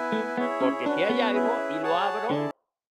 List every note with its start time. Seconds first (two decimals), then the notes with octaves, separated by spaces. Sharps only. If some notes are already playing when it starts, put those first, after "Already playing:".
Already playing: B3 E4 B4 E5 G#5
0.12 A3
0.37 B3 E4 G#4 C#5 E5
0.61 C#4
0.86 C#4 D4 F#4 B4
1.09 B3
1.33 C#4 E4 G#4 B4 E5
1.82 G#4 C#5 F#5 A5
2.31 D3 E4 G#4 D5 A5